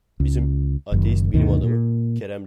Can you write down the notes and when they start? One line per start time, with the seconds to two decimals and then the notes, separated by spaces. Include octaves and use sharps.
0.20 C#2
0.92 F#1 F#2 D#3
1.34 D2 G2 B2 D#3
1.63 A#2